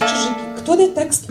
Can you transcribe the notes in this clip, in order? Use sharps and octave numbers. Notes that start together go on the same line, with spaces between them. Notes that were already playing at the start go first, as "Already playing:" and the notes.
A#3 A4 D5 E5 A5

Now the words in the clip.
krzyżyki. Który tekst